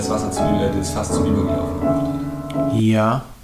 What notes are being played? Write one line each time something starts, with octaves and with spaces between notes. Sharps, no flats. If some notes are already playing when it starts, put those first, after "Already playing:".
Already playing: E2 C#3 F#3 A3 F#5
E1 E2 D3 G#3 E5 G#5
F#1 E2 D3 A3 C#4
E5
D2 C#3 E3 E5
D2 C#3 E3 E5